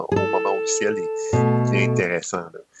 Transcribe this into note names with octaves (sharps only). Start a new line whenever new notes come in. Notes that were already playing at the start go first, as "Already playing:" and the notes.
G#4
A4
B2 A3